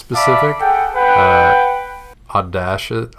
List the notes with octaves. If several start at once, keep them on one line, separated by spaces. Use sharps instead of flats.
D5 E5 F5 A5 B5 D6
G#4 A4 F#5 G5
B4 F#5 G5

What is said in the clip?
specific. Uh, audacious,